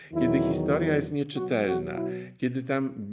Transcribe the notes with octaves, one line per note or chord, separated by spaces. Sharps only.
E2 D#3 F#3 E4
B2 F#3 F#4
F#4
E4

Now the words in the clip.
kiedy historia jest nieczytelna, kiedy tam